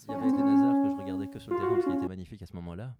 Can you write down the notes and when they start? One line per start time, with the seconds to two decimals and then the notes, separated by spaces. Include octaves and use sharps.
0.09 C#4
0.22 C4
0.33 C#4
1.51 F4
1.63 F#4
1.75 F4
1.86 C#4